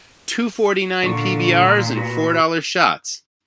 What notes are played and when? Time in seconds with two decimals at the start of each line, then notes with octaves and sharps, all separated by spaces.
1.03 A#2 D3 C#6
1.97 F#4 B4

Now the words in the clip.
249 PBRs, and $4 shots.